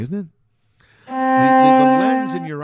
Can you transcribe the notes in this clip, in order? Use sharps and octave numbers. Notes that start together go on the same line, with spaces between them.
C4